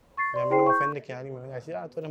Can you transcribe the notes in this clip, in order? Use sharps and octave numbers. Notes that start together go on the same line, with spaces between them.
C#6 A6 C7
D5 C6
E4 G#4 C5 G5 C6 C7
C#6 G6